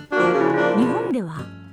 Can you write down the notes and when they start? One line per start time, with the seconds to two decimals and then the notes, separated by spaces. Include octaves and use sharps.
0.12 F3 A#3 D4 F#4
0.26 F4
0.34 C#3
0.41 E4
0.54 F3 A#3 D4 F4
0.77 B2